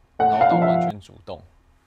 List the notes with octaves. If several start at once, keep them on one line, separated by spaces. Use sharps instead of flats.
A3 F#5
F5
F3
E5